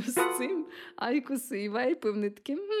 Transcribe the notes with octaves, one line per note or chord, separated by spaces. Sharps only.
F4 F#4 A4 B4 F#5 D#6